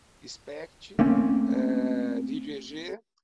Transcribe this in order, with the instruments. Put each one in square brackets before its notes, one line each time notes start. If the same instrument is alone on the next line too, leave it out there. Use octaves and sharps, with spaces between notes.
[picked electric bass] A3 A#3 C4 C#4